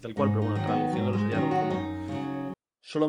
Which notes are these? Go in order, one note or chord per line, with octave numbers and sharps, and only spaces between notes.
G#2 D#4
D#4
D#3 F#3
B3
G#2 F#3
G#3
D#3 F#3 C#4
F#4
F#2 D#4
C#3 F#3